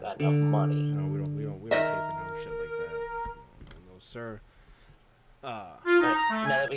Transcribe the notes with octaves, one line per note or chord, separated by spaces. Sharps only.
D3
D#3 A#4 D#5 E5
F4
D#4
A#5
A3
G#5